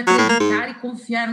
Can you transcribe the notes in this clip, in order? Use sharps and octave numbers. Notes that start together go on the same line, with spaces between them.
F#3
A2
A#3
G#2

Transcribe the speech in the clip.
é acreditar e confiar